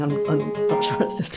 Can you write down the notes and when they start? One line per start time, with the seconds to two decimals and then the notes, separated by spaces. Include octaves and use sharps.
0.10 G#3
0.25 G#3
0.40 G#3
0.55 G#3
0.69 G3 A#3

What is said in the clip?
I'm, I'm not sure it's just